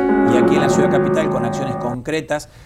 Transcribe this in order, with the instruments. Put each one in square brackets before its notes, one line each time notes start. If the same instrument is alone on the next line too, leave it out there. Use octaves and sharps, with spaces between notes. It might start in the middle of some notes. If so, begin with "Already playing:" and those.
Already playing: [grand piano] C#4 F#4
G#3
A#2
F#3
G#1
F#3